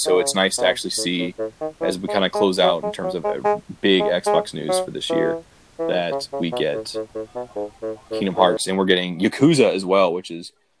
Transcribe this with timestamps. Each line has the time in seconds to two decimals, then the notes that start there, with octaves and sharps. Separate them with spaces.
0.06 D#3
0.17 C#3
0.58 B2
0.98 A2
1.19 A2
1.39 A2
1.61 D#3
1.80 E3
2.08 G#3
2.35 G#3
2.63 F#3
2.83 G#3
3.04 F#3
3.24 G#3
3.44 G#3
4.00 G#3
4.26 G#3
4.69 F#3
5.10 E3
5.79 E3
5.91 D#3
6.11 C#3
6.33 C#3
6.52 B2
6.73 A2
6.95 A2
7.15 A2
7.35 B2
7.55 G#2
7.83 A2
8.11 A2
8.37 A2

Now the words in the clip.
So it's nice to actually see as we kind of close out in terms of uh, big Xbox news for this year that we get Kingdom Hearts and we're getting Yakuza as well, which is